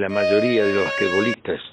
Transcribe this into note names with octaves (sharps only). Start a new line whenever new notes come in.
D#5
C#5